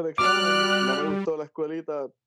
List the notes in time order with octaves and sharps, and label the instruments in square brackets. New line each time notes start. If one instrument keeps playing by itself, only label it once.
[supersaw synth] G3 [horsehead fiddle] F#4 D5 [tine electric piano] D6 [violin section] F6 F#6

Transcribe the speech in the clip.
el examen. No me gustó la escuelita,